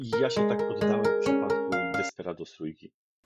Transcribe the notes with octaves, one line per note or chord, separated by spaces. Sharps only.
A#4
G#3
A#4
G#3
A#4
C#4
A#4
F5
F5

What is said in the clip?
Ja się tak poddałem w przypadku Desperado trójki.